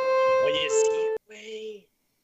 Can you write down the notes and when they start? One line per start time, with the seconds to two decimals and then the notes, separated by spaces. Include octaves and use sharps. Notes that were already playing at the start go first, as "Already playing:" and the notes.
Already playing: C5
0.69 A4